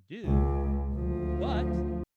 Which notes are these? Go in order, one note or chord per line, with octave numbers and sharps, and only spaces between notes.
C#2
D2 F3